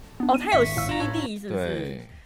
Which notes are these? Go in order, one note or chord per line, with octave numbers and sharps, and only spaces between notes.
B3 D4
D#7
G#1 E5 C#6 B6
A2 F5 E6
F4 A#5
D4 C#5